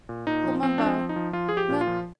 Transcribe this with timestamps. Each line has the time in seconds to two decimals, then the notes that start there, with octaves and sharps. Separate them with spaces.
0.09 A#2
0.27 A#2 D#4
0.44 F3
0.63 F3 C4
0.78 F3 D4
0.86 C4
0.98 F3
1.09 D#4
1.16 F3
1.33 F3 F4
1.49 F3 G#4
1.57 G4
1.69 A#2
1.81 F4
1.87 F3